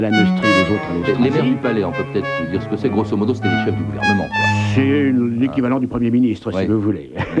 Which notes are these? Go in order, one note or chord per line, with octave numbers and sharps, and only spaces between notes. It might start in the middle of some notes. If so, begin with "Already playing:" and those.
F#3 F#5
E3 C#5
D#3
C#3 C5
A4
C#3 G#4
C5
C#5
A2
G#2
G#2
A2 F#5
G#2
G#5
G#2 A5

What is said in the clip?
la Neustrie, les autres à Les l'Austrasie. maires du palais, on peut peut-être dire ce que c'est. Grosso modo, c'était les chefs du gouvernement, quoi. C'est l'équivalent du Premier ministre, Ouais. si vous voulez,